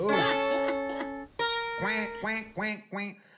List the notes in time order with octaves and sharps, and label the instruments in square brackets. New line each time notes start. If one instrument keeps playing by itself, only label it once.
[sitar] C#4 A4
A#4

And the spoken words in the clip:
uf. Quen, quen, quen, quen.